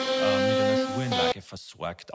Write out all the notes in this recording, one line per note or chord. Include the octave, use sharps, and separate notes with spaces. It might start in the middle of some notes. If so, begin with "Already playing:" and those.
Already playing: C4
B3